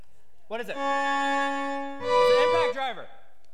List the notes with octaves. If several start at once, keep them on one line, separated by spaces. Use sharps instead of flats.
C#4 C#5 A6
B4 D5 B5 D6